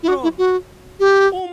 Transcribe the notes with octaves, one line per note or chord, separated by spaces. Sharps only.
E4
F#4
E4
F#4
G4